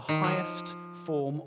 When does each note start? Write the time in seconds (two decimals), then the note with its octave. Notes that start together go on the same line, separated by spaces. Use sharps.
0.09 D#3
0.24 F3